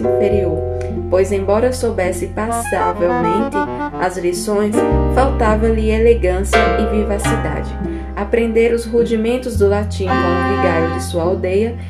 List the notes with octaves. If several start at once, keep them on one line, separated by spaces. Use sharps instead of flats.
F#4 G4 B4 D#5 F#5
A#3
G#5
A4
G#3
B3
A4
C#4
D4
B2
D4
D3
A#3 D4 D#4 G4
G4 A4 A#4 C5 D5 F5
C3 G#3 D4
C4 G4